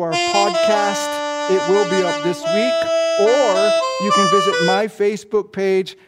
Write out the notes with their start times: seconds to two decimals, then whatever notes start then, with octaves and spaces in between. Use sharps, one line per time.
0.11 F4
0.33 F4
0.45 F4
0.53 E4
0.69 E4
0.74 D4
2.42 E4
2.84 E4
3.26 D4
3.54 E4
3.81 C5
4.10 D5
4.31 D5
4.52 B4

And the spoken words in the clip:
our podcast. It will be up this week. Or you can visit my Facebook page.